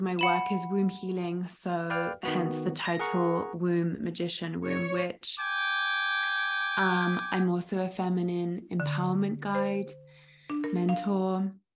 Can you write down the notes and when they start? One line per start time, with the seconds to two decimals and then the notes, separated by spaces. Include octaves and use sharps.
0.19 F#5 B5 E7
1.90 B4 D5 F5 G5 F6
2.23 D#3 B3 F#4
2.85 A#6
2.99 G#4 A#4 F#5 A#5 C#6
4.66 C#5
5.39 G5 G#5 D6
8.80 D3
9.55 C5
10.50 D4
10.64 A#4
10.89 F5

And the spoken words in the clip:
my work is womb healing. So, hence the title Womb Magician, Womb Witch. Um, I'm also a feminine empowerment guide, mentor.